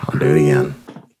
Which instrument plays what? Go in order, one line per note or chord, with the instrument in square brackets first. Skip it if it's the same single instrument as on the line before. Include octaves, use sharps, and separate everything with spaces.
[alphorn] F#4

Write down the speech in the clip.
I'll do it again.